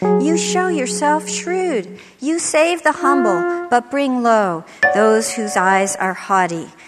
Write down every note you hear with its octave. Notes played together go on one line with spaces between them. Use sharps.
F#3 G#4
F4
C#5 D5 F#5 A6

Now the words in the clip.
you show yourself shrewd. You save the humble, but bring low those whose eyes are haughty.